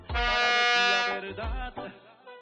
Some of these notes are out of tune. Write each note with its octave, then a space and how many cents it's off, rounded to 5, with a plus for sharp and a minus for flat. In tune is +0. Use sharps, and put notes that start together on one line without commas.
B3 -40